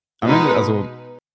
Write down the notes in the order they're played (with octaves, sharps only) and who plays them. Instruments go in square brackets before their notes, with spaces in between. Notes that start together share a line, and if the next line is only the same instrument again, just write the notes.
[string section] B2 G#3 D#4 B4